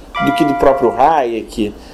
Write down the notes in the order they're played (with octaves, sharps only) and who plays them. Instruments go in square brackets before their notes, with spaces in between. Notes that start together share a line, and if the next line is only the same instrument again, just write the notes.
[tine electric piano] F5 B5 D6